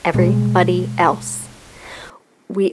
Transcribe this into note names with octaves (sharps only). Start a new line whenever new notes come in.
B2 G3 G#3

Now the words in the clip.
everybody else. We